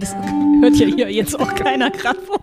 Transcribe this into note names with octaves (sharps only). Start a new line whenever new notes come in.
G3
D4
F#4 G4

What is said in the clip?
das hört ja hier jetzt auch keiner gerade, wo